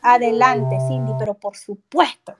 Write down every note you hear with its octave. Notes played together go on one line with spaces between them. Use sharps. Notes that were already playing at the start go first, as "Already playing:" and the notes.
D3
C#3
C3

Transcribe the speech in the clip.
Adelante, Cindy, pero por supuesto.